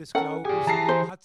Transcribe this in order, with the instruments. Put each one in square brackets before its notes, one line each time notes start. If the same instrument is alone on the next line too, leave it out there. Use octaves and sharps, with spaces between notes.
[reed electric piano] C#4 A4 A#4 [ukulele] F#5
[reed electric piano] G4 G#4 D#6 [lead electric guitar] D5 G#5
[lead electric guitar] E3 [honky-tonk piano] A5 A#5 C7
[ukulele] C5